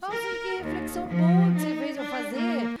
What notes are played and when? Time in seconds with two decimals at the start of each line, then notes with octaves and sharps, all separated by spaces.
0.12 A#4
0.63 D#2
1.08 F3
1.58 D#4
1.98 D4
2.36 A#3